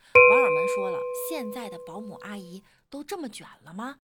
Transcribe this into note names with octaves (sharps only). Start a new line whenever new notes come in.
B4 C6 D7 D#7